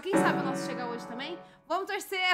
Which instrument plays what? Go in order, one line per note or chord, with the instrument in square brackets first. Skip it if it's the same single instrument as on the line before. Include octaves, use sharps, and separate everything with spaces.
[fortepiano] D3 E3 F#3 G3 C#4 D4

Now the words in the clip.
quem sabe o nosso chegar hoje também? Vamos torcer,